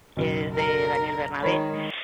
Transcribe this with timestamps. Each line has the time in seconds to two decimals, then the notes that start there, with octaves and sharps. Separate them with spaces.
0.17 F#1 B1
0.55 A#4
1.42 D#3 G#3 A#4 C#5 B5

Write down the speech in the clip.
Es de Daniel Bernabé.